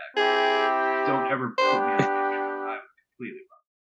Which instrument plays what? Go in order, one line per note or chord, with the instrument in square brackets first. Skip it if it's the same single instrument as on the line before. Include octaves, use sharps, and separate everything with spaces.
[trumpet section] C4 E4 G4 [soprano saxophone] G#4
[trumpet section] B3 D4 G4 [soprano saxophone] C5